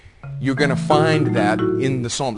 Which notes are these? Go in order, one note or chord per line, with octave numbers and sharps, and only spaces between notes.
C#3
E3 A3
A#2 E4 F#4
D#4 F4
F#3 A3
D#4 F4
A2 E4 F#4